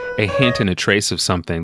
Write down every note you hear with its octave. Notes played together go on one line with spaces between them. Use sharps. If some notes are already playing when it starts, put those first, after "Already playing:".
Already playing: B4
C#5
D#5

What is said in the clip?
a hint and a trace of something.